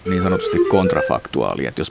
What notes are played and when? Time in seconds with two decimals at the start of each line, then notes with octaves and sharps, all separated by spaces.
0.05 A4
0.17 A4
0.28 A#4
0.39 A4
0.47 G#4
0.56 F4
0.64 G4
0.72 A#4
0.83 B4
0.94 C5